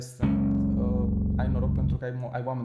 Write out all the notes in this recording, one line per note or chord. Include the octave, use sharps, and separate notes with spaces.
F#1 C#2 G#3 C#4